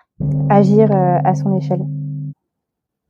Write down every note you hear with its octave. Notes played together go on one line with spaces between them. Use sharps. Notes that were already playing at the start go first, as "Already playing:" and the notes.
D3 G3 C4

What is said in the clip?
agir à son échelle.